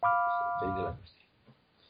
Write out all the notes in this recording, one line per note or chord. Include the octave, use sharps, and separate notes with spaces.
F5 B5 D6 F6